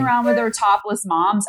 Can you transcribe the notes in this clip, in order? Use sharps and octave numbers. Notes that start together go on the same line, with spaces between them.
D5